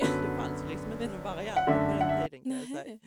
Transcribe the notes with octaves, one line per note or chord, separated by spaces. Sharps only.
F#2 D3 F#3 B3 B4
F#5
F#2 D3 A3 D4 E5
F#5
E5